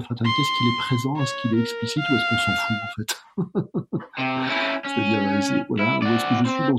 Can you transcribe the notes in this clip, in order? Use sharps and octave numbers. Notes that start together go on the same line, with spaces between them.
C6
C#5
A#4
F5
C3
C#4 E4
C#4
E4
F#4 D5
C4